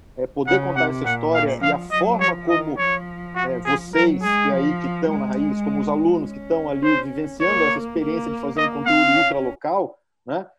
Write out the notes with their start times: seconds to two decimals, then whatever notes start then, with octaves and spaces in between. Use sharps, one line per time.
0.47 C#3 F#5
0.76 C3 F#5
1.04 A#2 F#5
1.34 F5
1.62 F3 F5
1.91 F#3 D#5
2.20 F3 C#5
2.49 D#3 D#5
2.78 F3 C#5
3.36 F#4
3.66 G#4
3.94 F#3 A#4
4.23 G#3 G#4
4.52 F3
5.09 G#3
6.26 C#4
6.83 C5
7.41 A#3 C#5
7.99 A#3
8.56 A#3 D#5
8.86 C4 F5
9.14 C#4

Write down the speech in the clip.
É poder contar essa história é. e a forma como é, vocês que aí que estão na raiz, como os alunos que estão ali vivenciando essa experiência de fazer um conteúdo ultra local, né?